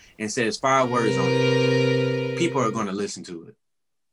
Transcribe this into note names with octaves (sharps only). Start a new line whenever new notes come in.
C3 A#4 B4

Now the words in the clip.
and says five words on it, people are going to listen to it.